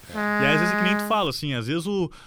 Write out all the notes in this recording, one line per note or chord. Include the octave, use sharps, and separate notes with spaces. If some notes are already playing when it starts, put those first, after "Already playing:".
G#3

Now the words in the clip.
É. E aí, às vezes, é que nem tu fala, assim, às vezes o,